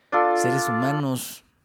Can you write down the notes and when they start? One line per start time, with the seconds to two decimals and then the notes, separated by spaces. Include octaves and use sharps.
0.12 D4 F4 A4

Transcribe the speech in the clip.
seres humanos